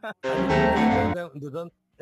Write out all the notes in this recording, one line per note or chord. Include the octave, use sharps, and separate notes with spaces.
C3 C5
C#2 F#3 C#4
D#2 D#3 A3 G#4 C5 G5 A#5
C4
D3 A3 F#5
A1 F#2 F5